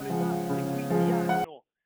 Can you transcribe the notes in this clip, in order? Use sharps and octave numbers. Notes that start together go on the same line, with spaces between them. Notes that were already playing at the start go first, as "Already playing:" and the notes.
Already playing: C#3 F#5
F3 G#3
C#3
F3 G#3
F#5